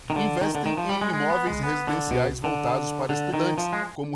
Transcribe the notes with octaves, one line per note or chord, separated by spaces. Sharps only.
D#3
D3
D#3
D3
D#3
F3
G3
G#3
G#3
B3
G#3
B3
D3
B2
D3
D3
D#3
F3
G#3